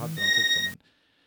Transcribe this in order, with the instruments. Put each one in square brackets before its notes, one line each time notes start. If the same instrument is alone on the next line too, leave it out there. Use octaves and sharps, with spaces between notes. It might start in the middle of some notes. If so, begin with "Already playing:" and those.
[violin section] A#6